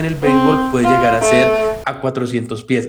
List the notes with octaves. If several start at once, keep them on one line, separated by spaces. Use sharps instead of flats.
C4
F4
A3